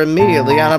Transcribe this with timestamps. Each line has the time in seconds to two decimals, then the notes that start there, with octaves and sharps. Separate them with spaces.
0.19 A#2 A5
0.50 A#5